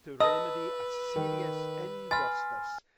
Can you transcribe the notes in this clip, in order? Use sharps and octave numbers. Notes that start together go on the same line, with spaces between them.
B4 D#5 A5 E6
D#3
G#5 B5 C6 F6 A6